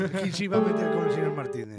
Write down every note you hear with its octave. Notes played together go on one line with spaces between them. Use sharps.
G3 A3 G4 G#4